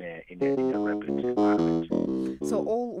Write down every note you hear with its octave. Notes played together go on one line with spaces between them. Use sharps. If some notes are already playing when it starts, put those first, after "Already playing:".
C#3
C3
G#2
C#2
B2
G#2
E2
E1
C2
D2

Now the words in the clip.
a in a in a rabbit environment. So all